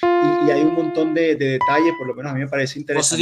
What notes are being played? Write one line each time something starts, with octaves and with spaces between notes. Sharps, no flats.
F4
B5